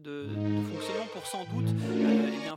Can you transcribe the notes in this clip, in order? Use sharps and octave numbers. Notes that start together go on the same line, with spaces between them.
G#2 D#4
A4 A#4 C5 D#5 C#6
B4 G5
A2 E3
A3 C#4 D4 F4 F#4 A#4
D5 G#5 A#5 C#6